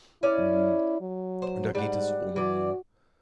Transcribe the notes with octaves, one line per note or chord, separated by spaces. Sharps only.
C#4 E4 D5
F#3
C5
G#2 G3 F#5
E3 F#4 D5